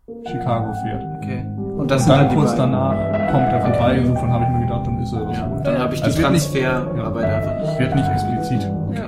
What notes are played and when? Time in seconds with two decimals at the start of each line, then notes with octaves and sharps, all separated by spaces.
0.08 A#3
0.26 F3 F#5
0.45 G#2 F#5
0.55 G5
0.63 C4 F#5
0.82 G3
1.02 D#3
1.20 G#2
1.40 C4
1.58 G3
1.77 D#3
1.95 G#2
2.01 G5
2.08 F#5
2.14 B3 F5
2.34 G#3
2.53 E3
2.72 G2
2.90 B3 E5
3.09 G#3 E5
3.20 F5
3.28 E3 F#5
3.46 G2 E5
3.56 D#5
3.65 E1 D5
3.84 C3
3.91 D#5
4.03 E2
4.16 G5
4.21 E1
4.40 E1 G5
4.60 C3
4.79 E2
4.97 E1
5.16 B3 F#5
5.35 F#3
5.42 E5
5.54 D3
5.60 E5
5.66 D#5
5.72 F2
5.91 B3 D#5
6.10 F#3
6.17 D5
6.29 D3
6.42 C#5
6.49 F2
6.66 F#3 C5
6.86 D#3 C#5
7.04 F#2
7.23 G1 E5
7.43 F#3 D#5
7.61 D#3
7.67 E5
7.80 F#2
7.92 F#5
7.98 G1
8.18 G#3
8.37 E3
8.55 G2
8.74 G#1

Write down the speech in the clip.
Chicago fährt. okay. Und das und dann dann kurz danach kommt er Okay. vorbei, insofern habe ich mir gedacht, dann ist er das Ja, wohl. dann habe ich die Also wird nicht- Transferarbeit einfach nicht. Wird nicht explizit Ja.